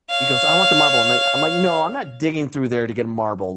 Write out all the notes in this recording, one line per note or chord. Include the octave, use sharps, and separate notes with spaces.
C#5 F5